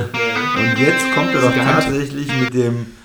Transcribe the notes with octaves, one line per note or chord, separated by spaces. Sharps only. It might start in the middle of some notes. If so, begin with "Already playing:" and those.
A#3
B3
C4
C4
A#3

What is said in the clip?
Nee, nee, nee. Und jetzt kommt er Das doch tatsächlich mit dem